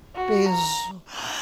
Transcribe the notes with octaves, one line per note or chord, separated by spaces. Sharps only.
F#4
A#5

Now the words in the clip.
peso.